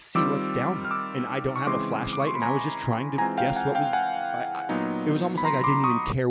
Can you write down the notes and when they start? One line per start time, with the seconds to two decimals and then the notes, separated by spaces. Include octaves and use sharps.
0.15 D#3 G3 C4 F4 D6 E6
0.85 F6
0.91 D6 E6
1.56 C#6
1.66 C#3 E3 G#3 C4 C6 D6
2.13 D6
2.20 C#6
2.27 C6
2.35 B5
2.42 G#5 A#5
3.18 E3 G#3 C4 F4 G#5 A#5
3.37 F5 G5
3.56 F#5 G#5
3.75 F5 G5
3.93 F#5 G#5
4.69 A#2 F#3 B3 D#4
5.38 B5
5.45 A#5 C6
5.64 C6 D6
5.84 C#6 D#6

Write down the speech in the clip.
see what's down there. And I don't have a flashlight and I was just trying to guess what was I, I, it was almost like I didn't even care